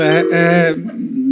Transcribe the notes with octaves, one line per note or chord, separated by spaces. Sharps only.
F#4
G#4
E4
A#4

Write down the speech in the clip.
Eh,